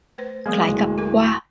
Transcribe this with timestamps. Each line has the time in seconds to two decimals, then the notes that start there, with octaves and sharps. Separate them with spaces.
0.18 A3 B4 C5
0.46 E3 F#3 G#3 A#3 B3
0.68 D1
0.98 E4 A4 A#4